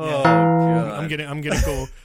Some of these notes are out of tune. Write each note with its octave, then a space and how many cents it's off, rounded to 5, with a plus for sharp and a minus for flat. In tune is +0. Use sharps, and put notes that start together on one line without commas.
E3 +0 F5 +0 A#5 +0